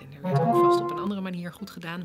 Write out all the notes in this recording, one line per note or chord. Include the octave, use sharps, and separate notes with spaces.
F#3
C#3
E3
A#3
F4